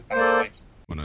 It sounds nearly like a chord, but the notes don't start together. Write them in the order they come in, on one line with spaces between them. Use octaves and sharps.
C5 A#3 D5 A4